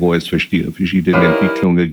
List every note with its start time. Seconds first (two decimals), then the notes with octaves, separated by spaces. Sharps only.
1.13 G3 C#4 D#4 E4 A#4 B4 F5